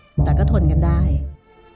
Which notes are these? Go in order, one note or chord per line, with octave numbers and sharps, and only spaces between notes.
F#1 C#2 D3